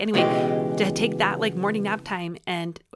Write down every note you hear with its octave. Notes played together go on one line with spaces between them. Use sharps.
C#2 B2 E3 G#3 G4